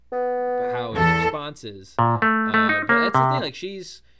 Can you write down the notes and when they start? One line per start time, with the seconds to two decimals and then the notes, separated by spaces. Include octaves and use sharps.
0.12 B3
0.92 E2 A4
1.99 A#2
2.22 A3
2.54 A3
2.69 D#4
2.89 A#3
3.15 C3